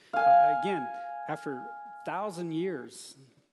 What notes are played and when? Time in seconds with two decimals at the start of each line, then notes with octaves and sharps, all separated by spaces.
0.13 F5 G#5